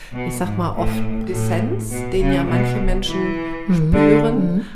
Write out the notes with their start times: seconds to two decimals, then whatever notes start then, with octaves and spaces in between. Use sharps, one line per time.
0.13 B2
0.42 G#2
0.72 A2
1.31 A2
1.89 B2
2.19 C#3
2.48 B2
3.07 E3
3.94 D3